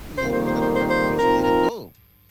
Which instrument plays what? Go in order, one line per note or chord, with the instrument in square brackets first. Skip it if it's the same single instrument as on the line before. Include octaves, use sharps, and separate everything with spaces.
[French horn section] F2 D#3 G3 A#3 [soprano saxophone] C5
[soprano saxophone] C5
C5
C5
C5
C5
[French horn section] A#2 F3 C4 D#4 [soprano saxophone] A#4
[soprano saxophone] A#4